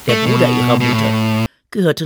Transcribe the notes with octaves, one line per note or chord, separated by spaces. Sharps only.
A3
B2
B2
A2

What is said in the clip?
der Bruder ihrer Mutter, gehörte